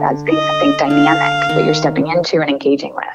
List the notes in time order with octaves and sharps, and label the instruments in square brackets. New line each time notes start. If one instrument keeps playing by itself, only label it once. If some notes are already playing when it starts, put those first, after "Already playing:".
Already playing: [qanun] D3
[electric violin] D#5
[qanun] D3 [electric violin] F5
[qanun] D#3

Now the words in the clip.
as being something dynamic that you're stepping into and engaging with.